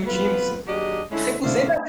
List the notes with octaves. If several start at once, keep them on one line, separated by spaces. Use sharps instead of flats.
F2 B3 F4 B4
D#2 F#3 D4 G4 G#4 D#5
D3 G#3 A3 C#4 E4
G#2 D3 E4 C5 D5 F5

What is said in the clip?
o time. 100% é